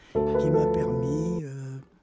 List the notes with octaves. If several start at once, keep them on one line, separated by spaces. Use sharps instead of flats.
D2 A4
B4
F3
A4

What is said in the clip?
qui m'a permis euh,